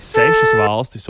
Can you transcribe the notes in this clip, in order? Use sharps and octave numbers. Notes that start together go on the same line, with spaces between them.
A4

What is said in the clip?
6 valstis